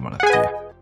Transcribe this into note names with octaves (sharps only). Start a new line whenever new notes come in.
G#4 B4 D#5 F#5 G#5